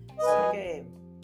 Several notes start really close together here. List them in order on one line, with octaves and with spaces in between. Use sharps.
D#5 B4 G#5